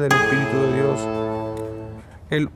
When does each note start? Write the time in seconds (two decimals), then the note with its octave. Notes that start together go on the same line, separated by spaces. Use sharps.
0.11 A2 G#4 A4